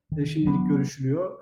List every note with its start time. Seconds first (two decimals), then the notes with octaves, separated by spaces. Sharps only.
0.12 D#3
0.45 F#3 B3 D4